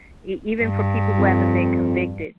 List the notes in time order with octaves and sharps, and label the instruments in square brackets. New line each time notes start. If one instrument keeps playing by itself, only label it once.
[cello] G2
[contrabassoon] F2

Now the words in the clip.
even for people who haven't been convicted,